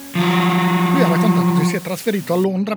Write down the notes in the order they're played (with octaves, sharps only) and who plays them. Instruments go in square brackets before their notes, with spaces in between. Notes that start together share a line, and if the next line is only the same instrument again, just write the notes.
[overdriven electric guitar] F3 F#3